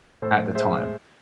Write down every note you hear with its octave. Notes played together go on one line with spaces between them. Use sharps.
A2 A4 C5
G#3 C5 E5